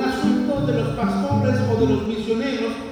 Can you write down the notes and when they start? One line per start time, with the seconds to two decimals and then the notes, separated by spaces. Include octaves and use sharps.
0.24 G#3 B3
0.56 A#1 D3
1.02 G3
1.30 G#2 C3 G#3 A3
1.78 E2 B2 C4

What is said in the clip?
asunto de los pastores o de los misioneros,